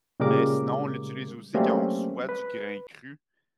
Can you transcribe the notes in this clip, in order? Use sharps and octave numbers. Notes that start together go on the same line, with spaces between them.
A#2 C#3 G3 G#3 A#4 D6
F#3 G3 A3 A#3 C4 C#4
B4